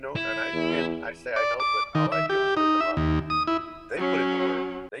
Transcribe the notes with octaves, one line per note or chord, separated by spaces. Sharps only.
E4
E2
D5
D6
D#3
E5
G4
D#4
E5
D#2
D#6
E4
F#3 C#4